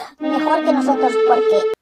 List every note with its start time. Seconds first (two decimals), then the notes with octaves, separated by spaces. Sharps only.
0.23 D#4
0.63 C4
0.94 A4
1.28 A4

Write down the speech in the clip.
mejor que nosotros porque